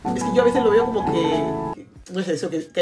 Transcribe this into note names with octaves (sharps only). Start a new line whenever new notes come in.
A2 F#3 B3 F#5 A5
G#5 B5
G#5 B5
F#5 A5
B5
F#5 A5
G#5
C#3 E3 A3 F#5 A5
B5
A5
E5 G#5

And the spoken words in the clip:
Es que yo a veces lo veo como que, que- no sé, eso, que, que